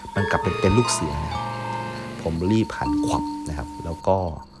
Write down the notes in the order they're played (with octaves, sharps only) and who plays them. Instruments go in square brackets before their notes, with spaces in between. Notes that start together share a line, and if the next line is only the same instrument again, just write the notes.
[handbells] G#4 A6 [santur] A4 [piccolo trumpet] G#6
[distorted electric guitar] A#2 G#3 [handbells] G#4 [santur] A#4 D6 [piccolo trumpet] D#6
[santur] E5 A5 B5 [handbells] C6
[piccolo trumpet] C5 [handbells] G#5 D6
[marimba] D4